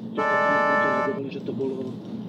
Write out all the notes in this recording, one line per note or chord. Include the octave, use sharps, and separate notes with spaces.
G#3 A4 D5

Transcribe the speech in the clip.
to ako na to reagovali, že to bolo